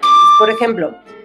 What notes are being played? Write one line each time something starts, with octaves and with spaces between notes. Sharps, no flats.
D6